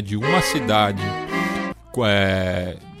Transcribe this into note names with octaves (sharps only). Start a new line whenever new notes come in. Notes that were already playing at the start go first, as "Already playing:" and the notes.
C#4 G#4 A4 C5
A3 B3
D#3 F#4
F3 G3 C#4 E4 G4 C5